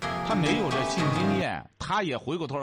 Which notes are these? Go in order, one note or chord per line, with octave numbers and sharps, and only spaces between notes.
F2 C3 A#3 G#4 C6
D3
G#3 A#3 B3 E5
A3 B3 C#4 G4
G#2 B2 D#3 G#3 C4 A5
C#3 F3